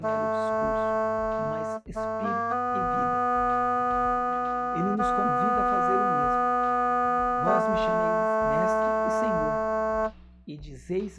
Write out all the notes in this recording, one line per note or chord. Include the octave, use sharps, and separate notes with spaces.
A3
A3
A#3
B3
B3
A3